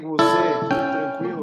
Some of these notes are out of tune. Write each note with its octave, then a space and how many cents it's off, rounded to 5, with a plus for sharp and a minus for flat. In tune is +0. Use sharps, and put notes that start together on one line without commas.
E4 +20 A4 +0 D5 -30
C#4 +0 G5 +0